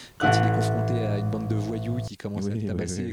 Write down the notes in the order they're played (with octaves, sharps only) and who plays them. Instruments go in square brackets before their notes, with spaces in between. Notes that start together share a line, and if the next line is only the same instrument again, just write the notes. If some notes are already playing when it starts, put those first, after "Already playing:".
[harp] A1 E4 F#5 F#6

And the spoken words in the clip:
quand il est confronté à une bande de voyous qui commence à le tabasser, oui,